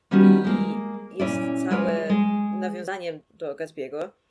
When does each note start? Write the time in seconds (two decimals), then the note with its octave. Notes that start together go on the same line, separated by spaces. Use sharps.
0.11 D#3 G3 B3 C#4 F#4 G4
0.44 G#3 A#3
1.20 A#2 C#4 E4 D5
1.70 G#3 F4 B4 C#5 D5
2.10 G#3